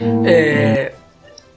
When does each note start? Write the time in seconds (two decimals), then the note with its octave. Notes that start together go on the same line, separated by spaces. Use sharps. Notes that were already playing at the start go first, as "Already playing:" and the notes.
Already playing: A2 G3 A#3
0.51 A2 G3 C4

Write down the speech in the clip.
É,